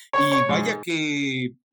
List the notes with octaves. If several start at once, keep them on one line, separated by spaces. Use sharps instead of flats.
C#5
C#5
G#2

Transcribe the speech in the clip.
Y vaya que